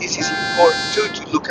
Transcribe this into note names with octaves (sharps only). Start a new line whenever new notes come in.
F4 G5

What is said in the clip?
this is important too to look